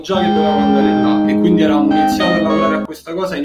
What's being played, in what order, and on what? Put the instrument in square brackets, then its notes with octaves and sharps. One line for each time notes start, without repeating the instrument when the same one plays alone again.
[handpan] G#3 [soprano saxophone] G5
[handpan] A#4
G#3
D#4
D#4
G#3
D#4
D#4
[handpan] C4 [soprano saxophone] G5
[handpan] C4
[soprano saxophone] D#5
[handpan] G#3
[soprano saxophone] C#5
[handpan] C4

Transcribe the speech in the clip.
già che dovevamo andare là e quindi eravamo iniziati a lavorare a questa cosa in